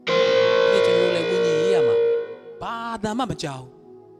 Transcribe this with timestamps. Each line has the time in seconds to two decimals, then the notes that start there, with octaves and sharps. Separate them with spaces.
0.08 A#4 C5